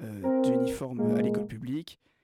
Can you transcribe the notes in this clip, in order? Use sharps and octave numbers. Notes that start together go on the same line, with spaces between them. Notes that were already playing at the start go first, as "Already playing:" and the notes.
C4 A#4
A#2 G#3 A#3